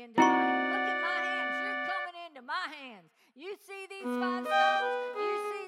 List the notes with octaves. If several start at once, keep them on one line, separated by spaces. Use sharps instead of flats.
C4 D#4 E4 F#4 D5 F#5 C#6
B3
D#5 G5
B4
G#4